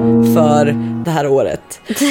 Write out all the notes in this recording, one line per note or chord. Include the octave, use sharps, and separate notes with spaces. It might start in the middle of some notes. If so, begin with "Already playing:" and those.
Already playing: A#2 A#3 E4 A#4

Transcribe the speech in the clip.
för det här året.